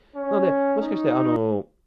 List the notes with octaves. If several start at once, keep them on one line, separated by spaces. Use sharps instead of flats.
C#4
D#4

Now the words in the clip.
なので、もしかして、あの